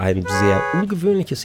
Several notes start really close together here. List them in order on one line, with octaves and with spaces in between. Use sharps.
B4 G#4 C#5